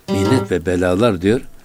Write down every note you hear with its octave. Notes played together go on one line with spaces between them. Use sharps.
G3
G#2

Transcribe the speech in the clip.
Mihnet ve belalar diyor